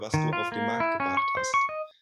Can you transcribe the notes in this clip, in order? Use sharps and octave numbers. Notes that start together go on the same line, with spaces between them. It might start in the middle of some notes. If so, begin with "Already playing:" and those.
D#3
F4
A#3
E4
C#4
C#6
C5
C#6
D#5